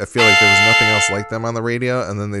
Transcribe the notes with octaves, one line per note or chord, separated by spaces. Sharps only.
A4 F5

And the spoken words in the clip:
I feel like there was nothing else like them on the radio and then they